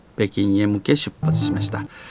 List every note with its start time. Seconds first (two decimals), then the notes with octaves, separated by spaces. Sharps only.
1.23 D#3
1.32 A2
1.41 D4
1.51 G#2